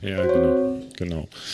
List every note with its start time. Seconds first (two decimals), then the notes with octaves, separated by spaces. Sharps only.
0.18 C5
0.24 F#4
0.29 C#5
0.35 C4